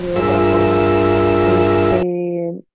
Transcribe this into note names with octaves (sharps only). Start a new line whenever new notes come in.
G2 F4 G#4 A#4 E5 E6